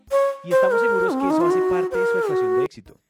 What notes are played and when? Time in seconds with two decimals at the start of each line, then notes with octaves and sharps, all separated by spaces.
0.12 C#5
0.51 C5
0.71 A#4
1.10 C4
1.21 C#4
1.30 D#4
1.41 F4
1.50 F#4
1.91 C5
1.95 A#4
2.30 F#4